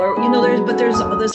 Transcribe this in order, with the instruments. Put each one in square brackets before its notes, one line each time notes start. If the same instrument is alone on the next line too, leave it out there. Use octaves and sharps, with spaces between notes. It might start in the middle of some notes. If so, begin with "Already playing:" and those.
Already playing: [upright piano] B5
[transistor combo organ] G#3 B3 D#4 G#4
F#3
C#4 F#4 A4
[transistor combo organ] F#3 [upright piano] D#6